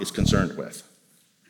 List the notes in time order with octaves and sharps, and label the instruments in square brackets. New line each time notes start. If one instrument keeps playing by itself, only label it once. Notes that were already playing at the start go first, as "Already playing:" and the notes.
[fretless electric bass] D1